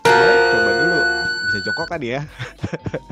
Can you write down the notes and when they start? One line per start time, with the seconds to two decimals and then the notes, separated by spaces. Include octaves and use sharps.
0.05 F3 A#3 F#4 A#4 F#6